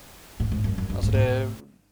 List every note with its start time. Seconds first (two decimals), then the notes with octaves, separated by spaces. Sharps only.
0.40 A2
0.52 G#2
0.64 F#2
0.78 F#2
0.90 F#2
1.03 G#2
1.15 A2